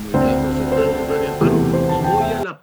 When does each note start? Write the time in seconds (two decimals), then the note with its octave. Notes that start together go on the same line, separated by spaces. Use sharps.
0.14 D2 D3 C4 C5
0.72 C5
0.77 A4
1.09 A4
1.41 E2 C3 E3 A3 G4
1.73 C5
1.89 A5
2.04 G5
2.20 E5